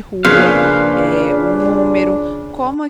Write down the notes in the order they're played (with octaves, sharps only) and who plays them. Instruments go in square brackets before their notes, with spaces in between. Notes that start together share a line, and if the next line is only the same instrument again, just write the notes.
[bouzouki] C#3 [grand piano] F3 A#3 [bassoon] D4 [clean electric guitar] B4 C5 F5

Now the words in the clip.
rua, é, um número. Como